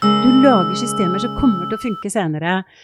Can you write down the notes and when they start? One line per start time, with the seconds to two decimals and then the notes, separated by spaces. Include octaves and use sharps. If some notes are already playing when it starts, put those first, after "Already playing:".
0.02 C#3 G#3 A#3 E6